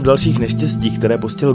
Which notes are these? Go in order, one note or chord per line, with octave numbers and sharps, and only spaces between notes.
A#2 A3